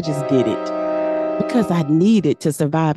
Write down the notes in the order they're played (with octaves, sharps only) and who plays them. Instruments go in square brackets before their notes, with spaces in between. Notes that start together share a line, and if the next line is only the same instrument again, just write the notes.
[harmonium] F#3 C4 D#4 G4 D#5 E5